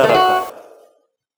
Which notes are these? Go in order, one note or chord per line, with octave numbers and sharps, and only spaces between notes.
A3
G#3
F#4